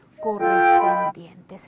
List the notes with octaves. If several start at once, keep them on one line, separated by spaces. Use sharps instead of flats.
D#5
F4 A4 G5
D#5 G5 B5